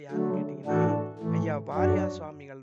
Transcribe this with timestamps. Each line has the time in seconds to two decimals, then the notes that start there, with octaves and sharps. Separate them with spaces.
0.11 D3 F#3 A3
0.65 A2 E3 D4 F#4 A4
1.19 A2 E3 A3
1.73 F#2 F#3 D4 F#4